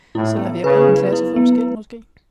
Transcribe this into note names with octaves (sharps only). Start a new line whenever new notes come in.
A2 E4
B3
C#3 B4
F#3
E4
B3